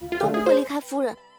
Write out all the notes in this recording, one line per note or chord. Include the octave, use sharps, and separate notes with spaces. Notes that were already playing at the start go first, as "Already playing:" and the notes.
Already playing: D2 F4
F4
D3 A3
G#4
C5